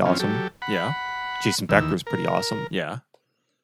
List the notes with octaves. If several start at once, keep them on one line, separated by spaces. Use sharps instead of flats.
E3 C4 C#4 F4
F#3 G4 A4
F#5 B5
D#2 D#3 E3 E6
A#4